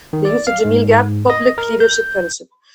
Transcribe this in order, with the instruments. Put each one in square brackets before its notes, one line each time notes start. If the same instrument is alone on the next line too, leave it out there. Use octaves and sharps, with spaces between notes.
[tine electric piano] D#3
D5
F5
G#2
D#5
A#4
G6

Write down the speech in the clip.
the Yousef Jameel GAPP Public Leadership Fellowship.